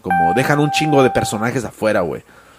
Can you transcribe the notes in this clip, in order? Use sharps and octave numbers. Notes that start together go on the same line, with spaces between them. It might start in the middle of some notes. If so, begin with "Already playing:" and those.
G5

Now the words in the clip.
Como dejan un chingo de personajes afuera, güey.